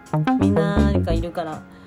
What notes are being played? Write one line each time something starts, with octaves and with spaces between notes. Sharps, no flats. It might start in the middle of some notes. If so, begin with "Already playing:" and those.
D#3
C4
G2
E3
D2
F#2
A1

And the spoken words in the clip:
みんながいるから